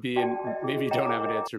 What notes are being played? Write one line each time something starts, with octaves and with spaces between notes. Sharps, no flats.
F#4 D5 G5 A5
D5 D#5
E4 G#4
C#5 D#5 F#5 G5 A#5
A#4 G#5 A#5 D6
D#5